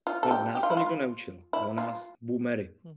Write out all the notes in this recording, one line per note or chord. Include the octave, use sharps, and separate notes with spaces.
F4
A4
G4
G4
F4
E4
F4
E4
F4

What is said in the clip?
No, nás to nikdo neučil, jo, nás boomery, hm.